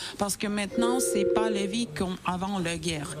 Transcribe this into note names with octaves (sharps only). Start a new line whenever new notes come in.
F4 F#4 A#4 C5